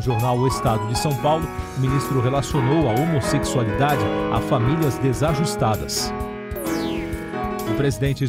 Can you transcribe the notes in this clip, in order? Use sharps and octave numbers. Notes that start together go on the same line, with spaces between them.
G#5
A#5
B5
A#2 G#3 C#6
B5
G#5
B2
F#3
E2 B2 F#3
F#2 C#3 E3 A#5
G#5
F#5
E5
F#2 E3 G#3 D#5
C#5
B4
G#2 D#3 G#3 B4
C#5
B4
E2 D#3 F#3
A#2 G#3 G#4
B2 G#3 F#4
F#2 E3 G#3 E4
B2 G#3 F#4
F#4
E4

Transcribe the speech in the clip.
jornal O Estado de São Paulo, o ministro relacionou a homossexualidade a famílias desajustadas. O presidente